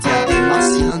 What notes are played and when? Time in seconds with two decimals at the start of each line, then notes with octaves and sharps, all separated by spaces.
0.04 C#3 F#3 B3
0.27 F4 F#4 A#4 C#5 F5
0.56 B3 G4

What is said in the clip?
il y a des martiens,